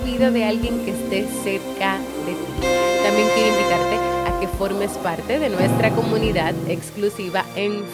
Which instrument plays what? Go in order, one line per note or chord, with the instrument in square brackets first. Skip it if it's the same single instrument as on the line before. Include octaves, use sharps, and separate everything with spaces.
[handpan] A#3
[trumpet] F4 [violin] C5
[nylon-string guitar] A#2 C#3 E3 F#3 C4 G4